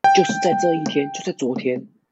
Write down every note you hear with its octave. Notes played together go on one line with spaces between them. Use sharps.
G5